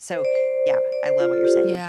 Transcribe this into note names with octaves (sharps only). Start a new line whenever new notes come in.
C5
D5
C5
D5
C5
F4
A4
G4
F4